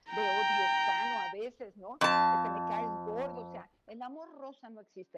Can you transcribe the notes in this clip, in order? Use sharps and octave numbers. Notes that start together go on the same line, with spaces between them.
G5 A#5
F2 A5